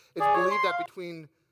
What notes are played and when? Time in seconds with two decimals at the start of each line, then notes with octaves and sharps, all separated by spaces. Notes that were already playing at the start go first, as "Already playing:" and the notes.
0.20 G#4 D5
0.34 C#5
0.51 C6
0.69 F5